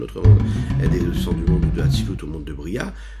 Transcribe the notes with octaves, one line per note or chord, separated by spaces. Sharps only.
G#2
A2
B2
C#3
D#3
E3
F#3
E3
E3
D#3
C#3
A2